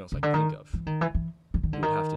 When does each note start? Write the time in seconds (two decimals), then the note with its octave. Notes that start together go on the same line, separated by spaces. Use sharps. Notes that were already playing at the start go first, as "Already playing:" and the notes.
0.12 C#3
0.23 D3
0.34 D#3
0.73 E3
0.86 D#3
1.01 E3
1.14 E3
1.54 E3
1.63 D#3
1.73 D3
1.83 D#3